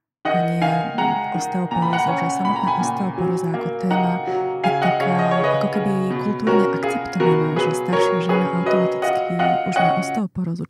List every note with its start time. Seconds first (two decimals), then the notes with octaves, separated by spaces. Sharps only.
0.25 D#3 D#5 F#5
0.61 D#3 F5 G#5
0.98 G#3 F#5 A#5
1.35 D#3
1.71 A#2 A#5
1.82 B5
1.93 F#5 A#5
2.08 C#4
2.45 A#2 B5
2.56 A#5
2.67 G#5 B5
2.81 A#2
3.18 F#3
3.54 A#3
3.90 D#4 F#5 A#5
4.27 F#3
4.64 C#3 F5 G#5
4.82 D#5 F#5
5.00 C#3 C#5 F5
5.19 D#5
5.31 C#5
5.37 C#3
5.44 B4 D#5
5.74 C#3
6.10 B2
6.47 C#4 F#4 A#4
6.83 F4 G#4
7.20 B2 F#4 A#4
7.56 F#3 G#4 B4
7.93 F#3 A#4 C#5
8.29 C#4 G#4 B4
8.66 F#3 B4 D#5
9.02 F4 D#5 F#5
9.39 F4 D#5 F#5
9.76 C#4 D#5 F#5